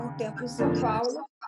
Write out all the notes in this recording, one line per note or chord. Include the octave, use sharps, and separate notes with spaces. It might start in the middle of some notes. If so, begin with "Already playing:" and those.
Already playing: D#2 C#3
F1 F2 D3 F3 A#3